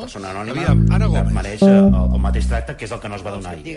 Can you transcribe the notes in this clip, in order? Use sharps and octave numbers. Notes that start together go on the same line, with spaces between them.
A1
G3
B1